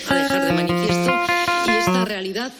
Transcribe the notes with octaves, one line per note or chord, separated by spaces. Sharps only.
C#4
C#4
F3
F3
F3
F4
F4
F4
F4
F#3